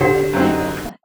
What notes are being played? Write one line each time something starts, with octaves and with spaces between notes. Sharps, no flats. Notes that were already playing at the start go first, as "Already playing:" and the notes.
D3 G4 C5 F#5
F#2 F#3 C4 D#4